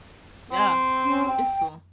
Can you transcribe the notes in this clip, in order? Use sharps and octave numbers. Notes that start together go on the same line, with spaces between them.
C4
C#4
G5